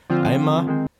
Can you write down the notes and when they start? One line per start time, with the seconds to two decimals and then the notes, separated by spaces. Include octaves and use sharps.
0.10 D3 F3 C4 F4
0.67 D#3 G#3 C4